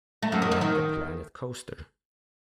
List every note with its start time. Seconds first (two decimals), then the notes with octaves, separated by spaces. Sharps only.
0.22 A3
0.32 F#2
0.42 D#3
0.52 F#2
0.61 D#3